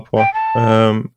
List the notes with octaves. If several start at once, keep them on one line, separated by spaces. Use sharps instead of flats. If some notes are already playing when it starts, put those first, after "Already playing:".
G5
A5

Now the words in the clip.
på. Um,